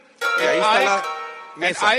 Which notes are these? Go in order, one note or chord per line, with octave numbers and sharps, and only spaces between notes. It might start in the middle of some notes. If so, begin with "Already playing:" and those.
A#4 C#5 F5 E6
B4 D#5 A#5
G5 C#6
A#4 E6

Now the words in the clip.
Y and, ahí está I, la and mesa.